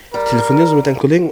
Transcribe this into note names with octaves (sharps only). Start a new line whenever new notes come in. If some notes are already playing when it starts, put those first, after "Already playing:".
G3 A#4